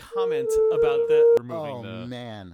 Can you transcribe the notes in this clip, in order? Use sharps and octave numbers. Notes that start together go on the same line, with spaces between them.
A#4
A4
A#4
A#4